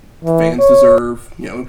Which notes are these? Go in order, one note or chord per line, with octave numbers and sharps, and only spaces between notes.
E3
C#5